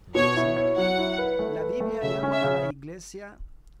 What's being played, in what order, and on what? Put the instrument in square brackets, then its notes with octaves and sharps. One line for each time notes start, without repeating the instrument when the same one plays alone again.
[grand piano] B2 [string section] C#5
[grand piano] E4
C#5
[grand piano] F#3 [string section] F#5
[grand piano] E4
B4
A3
B4
A3
[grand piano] C#3 [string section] E5
[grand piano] C#4
[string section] E5
[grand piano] C#3